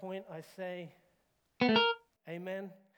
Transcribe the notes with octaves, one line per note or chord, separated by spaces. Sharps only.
B3
A3
A#4